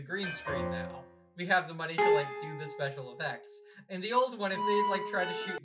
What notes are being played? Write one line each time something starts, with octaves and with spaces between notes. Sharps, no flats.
G6 A6 D7 D#7 F#7
F2 F3 C#5 C6 D6 A#6
G#4 A5
G#3 B5
A4 F#5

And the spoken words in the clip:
green screen now. We have the money to like do the special effects. And the old one, if they'd like tried to shoot